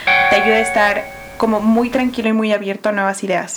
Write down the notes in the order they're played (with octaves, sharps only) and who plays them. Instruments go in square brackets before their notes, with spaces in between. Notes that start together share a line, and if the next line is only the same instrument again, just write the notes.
[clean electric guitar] C#5 F#5 G5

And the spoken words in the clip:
te ayuda a estar como muy tranquilo y muy abierto a nuevas ideas.